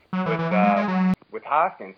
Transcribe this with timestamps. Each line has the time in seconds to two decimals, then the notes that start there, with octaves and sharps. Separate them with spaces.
0.13 F#3
0.26 E3
0.39 E3
0.51 F#3
0.63 G#3
0.76 G#3
0.88 F#3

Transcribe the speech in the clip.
with. Uh, with Hoskins.